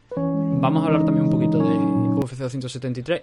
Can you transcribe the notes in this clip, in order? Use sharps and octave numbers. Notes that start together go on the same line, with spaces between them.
B4
E3 C#4 C#5
G#3
C#3
D#4
E3 D#4 D#5
G#3
C#3
D#4
F#3 C#4 C#5
C#4
A#2